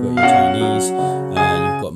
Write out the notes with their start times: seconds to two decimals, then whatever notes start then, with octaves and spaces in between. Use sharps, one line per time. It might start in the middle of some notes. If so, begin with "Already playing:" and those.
Already playing: B2
0.17 F5
0.23 C#4 F#4 F#5
0.61 F#3
0.99 C#3
1.36 C#3 G#4 G#5